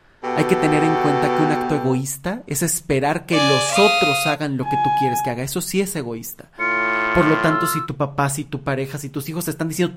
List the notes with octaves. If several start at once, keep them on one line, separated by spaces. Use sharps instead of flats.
B2 B3 F#4 G4 A4 G5
D5 G#5
F5 D#6
G#5
A2 F4 C#7
E6